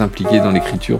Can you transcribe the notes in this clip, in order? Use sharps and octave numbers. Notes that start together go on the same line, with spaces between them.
F#4 G#4 D#5
E5
F5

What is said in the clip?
impliqué dans l'écriture